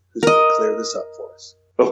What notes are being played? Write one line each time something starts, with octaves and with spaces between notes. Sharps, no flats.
A#4 D#5